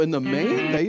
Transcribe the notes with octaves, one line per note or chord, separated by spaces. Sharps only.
G3
A#3
C3
D#3